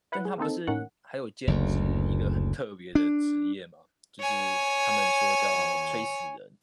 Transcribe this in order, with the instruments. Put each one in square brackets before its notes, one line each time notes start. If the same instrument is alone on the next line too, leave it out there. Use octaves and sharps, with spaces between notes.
[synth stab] E4 B4 F#5
G#3
A#3 C4 D#4 A4
A2 D#3 A#3 C#4 F#5
[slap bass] F#1 D2
D4
[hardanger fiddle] C#5 G#5